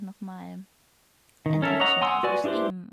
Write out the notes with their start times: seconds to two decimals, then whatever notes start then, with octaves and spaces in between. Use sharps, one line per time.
1.46 D#3
1.62 C#4 A4 A#4 E5
1.80 C#5 D#5 F#5 A#5
2.01 F#5 G#5 C6 D#6 E6
2.23 F#4 B4 D5 G#5
2.44 D4 E4 G4 B4 C5